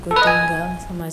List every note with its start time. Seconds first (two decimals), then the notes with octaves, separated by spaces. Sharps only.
0.11 A4
0.16 B4
0.22 D#5
0.27 G#5